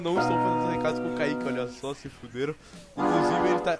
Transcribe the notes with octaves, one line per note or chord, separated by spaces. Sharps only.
B2 D#4 D#5 F5
G3 B3 D4 F4 G#4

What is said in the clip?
não estou fazendo os recados com o Kaique, olha só, se fuderam. Inclusive, ele tá,